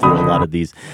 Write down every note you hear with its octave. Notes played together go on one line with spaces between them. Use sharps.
F#1 F2 D3 B5 D#6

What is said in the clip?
through a lot of these